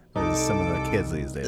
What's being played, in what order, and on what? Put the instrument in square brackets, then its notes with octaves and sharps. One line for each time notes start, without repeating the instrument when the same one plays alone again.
[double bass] C2 [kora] D#4 [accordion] A4 D6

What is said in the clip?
As some of the kids these days.